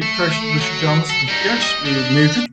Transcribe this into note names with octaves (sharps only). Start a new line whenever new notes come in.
A3
F#3
A4
G3 D#4
D#5
D4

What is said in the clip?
ilk karşılaşacağımız ihtiyaç e, mevcut